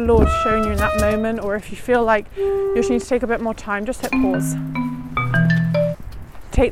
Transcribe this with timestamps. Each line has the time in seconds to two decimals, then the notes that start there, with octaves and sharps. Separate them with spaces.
0.25 E5
0.79 D#5
2.37 G4
4.13 C4
4.34 D#3
4.75 B3
5.17 B2
5.34 E3
5.50 A6
5.74 D5